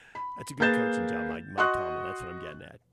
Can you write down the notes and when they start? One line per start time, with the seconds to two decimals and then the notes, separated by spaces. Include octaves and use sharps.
0.15 B5
0.60 A#3 G#4 B4 G6 A6 E7
1.58 F#4 D#5 C6 C#6 D#6 F#6